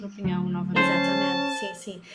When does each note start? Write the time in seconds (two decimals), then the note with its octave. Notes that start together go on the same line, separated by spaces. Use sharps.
0.24 D2 F#3
0.76 C#4 C5 A5